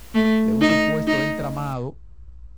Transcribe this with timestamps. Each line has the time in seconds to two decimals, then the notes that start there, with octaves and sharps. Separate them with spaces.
0.15 A3
0.61 D#4
1.08 D#4